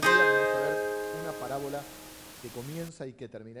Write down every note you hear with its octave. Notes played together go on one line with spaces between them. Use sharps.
D#4 G#4 C5